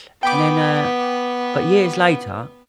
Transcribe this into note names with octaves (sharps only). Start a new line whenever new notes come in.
B3 G5 B5 D6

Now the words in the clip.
and then, uh, but years later,